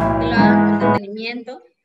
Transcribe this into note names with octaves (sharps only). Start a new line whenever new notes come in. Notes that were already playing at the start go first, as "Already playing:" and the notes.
Already playing: B1 A2 E3
G#2 E3 G#3
A2 G#3 B3